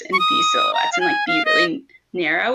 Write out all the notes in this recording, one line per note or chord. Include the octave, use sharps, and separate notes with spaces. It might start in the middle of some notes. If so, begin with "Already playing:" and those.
C#6
D#6
A#5
F5
G#5
F5
D#5